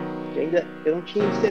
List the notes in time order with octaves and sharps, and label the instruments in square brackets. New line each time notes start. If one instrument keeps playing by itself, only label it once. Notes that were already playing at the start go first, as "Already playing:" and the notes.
Already playing: [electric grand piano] D#3 F#3 B3
C3 D#3 F#3 A#3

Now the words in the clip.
que ainda eu não tinha,